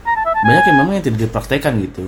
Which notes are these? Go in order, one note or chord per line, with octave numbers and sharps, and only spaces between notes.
A#5
A5
E5
A5
G#5